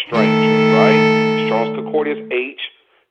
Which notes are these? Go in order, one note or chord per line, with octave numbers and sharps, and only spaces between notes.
D#3 A3 A4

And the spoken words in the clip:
stranger, right? Strong's Concordance H